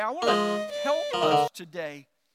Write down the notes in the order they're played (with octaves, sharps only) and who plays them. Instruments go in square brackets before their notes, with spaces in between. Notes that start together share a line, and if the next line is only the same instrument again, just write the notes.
[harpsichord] A#3
[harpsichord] F3 G#3 [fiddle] D#5
[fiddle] D5
[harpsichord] F3 [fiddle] A#4
[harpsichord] D#3
D3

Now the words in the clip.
I want to help us today